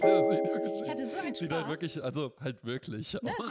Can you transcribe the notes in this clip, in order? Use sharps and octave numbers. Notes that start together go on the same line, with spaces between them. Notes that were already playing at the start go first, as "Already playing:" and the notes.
E4 G#4 C#5 D#5 G5 C7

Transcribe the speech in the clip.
Das geschickt. Ich hatte so einen Sieht Spaß. halt wirklich, also halt wirklich Ne, auch.